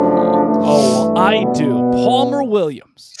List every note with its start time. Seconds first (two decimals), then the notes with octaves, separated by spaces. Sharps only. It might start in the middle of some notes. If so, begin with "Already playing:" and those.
Already playing: F#2 C#3 F3 A3 D4
0.47 G2 E3 A3
1.38 B2 G3 B3